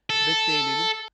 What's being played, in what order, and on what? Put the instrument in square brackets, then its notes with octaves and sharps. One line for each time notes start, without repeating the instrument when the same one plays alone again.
[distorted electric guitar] A4